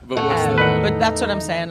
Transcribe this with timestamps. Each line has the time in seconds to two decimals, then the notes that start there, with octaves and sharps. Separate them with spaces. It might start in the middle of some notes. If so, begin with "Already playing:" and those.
0.17 E2 A2 D#3 A3 F#5
0.58 D#4 B4 F#5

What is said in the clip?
But what's Uh, the? But that's what I'm saying.